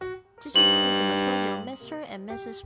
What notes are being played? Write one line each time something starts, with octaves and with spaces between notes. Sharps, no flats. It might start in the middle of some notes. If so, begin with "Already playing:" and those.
G2 F#7